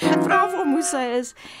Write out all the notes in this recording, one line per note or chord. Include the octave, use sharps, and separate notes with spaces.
E3 F#3 C#4 D#4 F4
F#4 F5 D#6 G6 D#7